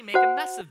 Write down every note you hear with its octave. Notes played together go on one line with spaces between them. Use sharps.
F#4 C5 F#5